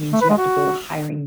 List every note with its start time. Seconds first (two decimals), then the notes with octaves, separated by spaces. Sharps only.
0.13 A3
0.21 B4
0.30 G#3
0.38 F#4